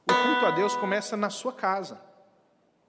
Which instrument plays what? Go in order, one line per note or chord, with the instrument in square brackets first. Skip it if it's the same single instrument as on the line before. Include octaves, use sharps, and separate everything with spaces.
[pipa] B3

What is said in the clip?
O culto a Deus começa na sua casa.